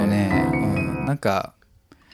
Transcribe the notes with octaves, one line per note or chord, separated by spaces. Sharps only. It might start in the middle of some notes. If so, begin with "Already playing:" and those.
Already playing: G#2 F3
D2 C3 E3 B6
C#7
D#7